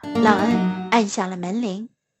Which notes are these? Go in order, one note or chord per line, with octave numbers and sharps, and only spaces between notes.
D4
A#3
D4
D#4
F#3